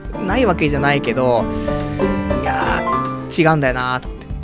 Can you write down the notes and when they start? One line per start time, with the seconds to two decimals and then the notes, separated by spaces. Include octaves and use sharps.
0.13 E3 A#3 D4
0.43 A2
0.75 E3 A3 D4
1.05 A#2
1.37 A3 D4
1.68 D3 D5
1.99 G3 D4 C5
2.30 C3 D5
2.46 G5
2.61 F3 A#3 A5
2.77 E5
2.86 C6
2.92 C3 D6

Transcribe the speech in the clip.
ないわけじゃないけど、いやー、違うんだよなーと思って。